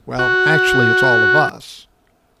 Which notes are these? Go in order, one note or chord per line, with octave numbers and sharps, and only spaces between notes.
F#4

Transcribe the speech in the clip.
Well, actually, it's all of us.